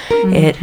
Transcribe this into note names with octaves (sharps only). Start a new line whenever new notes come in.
A#4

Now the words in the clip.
Mm-hmm. It